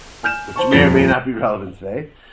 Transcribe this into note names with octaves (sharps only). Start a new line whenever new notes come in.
G#5 F6 G6 E7
C5 A5 C#6
D#1 F2 A6 B6 G7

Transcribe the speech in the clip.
which may or may not be relevant today,